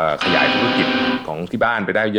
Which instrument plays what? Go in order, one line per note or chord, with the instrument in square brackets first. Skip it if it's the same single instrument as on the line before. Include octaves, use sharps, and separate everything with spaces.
[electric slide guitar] B3 C4 D4 D#4 G4 B4